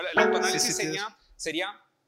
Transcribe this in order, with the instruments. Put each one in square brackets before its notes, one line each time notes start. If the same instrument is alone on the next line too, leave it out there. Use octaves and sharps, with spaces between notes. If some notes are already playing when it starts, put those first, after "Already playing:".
[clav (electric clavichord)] G#3 A#3 A4 [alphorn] F#4